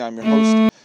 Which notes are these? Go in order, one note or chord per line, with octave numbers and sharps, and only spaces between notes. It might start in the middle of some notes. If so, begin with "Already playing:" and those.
A3